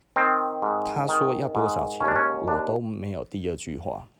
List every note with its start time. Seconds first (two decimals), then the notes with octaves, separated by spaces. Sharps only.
0.16 D#3 C4
0.62 G#2
1.08 D#3
1.55 G#2
2.00 D#2 C#4
2.08 D4
2.16 C#4
2.48 D#2 D4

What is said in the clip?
他说要多少钱，我都没有第二句话。